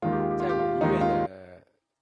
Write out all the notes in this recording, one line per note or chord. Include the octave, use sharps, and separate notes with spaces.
D#2 D#3 G#3 F4
G4
F4
G4
F4
G4
F4
D#2 D#3 G#3 D#4
F4